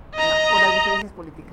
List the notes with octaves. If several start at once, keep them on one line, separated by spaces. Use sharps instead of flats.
D#5 A#5